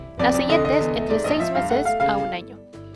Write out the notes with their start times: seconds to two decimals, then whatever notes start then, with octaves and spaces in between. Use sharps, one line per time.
0.19 F2 D5
0.34 F2 D5
0.49 D3 D#5
0.65 D3 D#5
0.80 E2
0.95 A3
1.10 G#2 D5
1.24 A#1 D#5
1.40 F3 E5
1.55 G2 F5
1.70 A3 F#5
1.85 A3 F5
2.00 C#3 F5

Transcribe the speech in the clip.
la siguiente es entre 6 meses a un año.